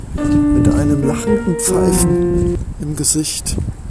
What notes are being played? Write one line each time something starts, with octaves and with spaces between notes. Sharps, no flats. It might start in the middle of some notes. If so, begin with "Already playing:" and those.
D4
A#3
A#4
F#3
F3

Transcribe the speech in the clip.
mit einem lachenden Pfeifen im Gesicht,